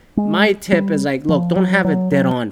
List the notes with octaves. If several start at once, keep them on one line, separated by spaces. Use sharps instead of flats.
G#3
G3
F3
F#3
F#3
F#3